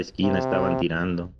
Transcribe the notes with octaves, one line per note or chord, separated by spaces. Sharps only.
C3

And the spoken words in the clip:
esquina estaban tirando.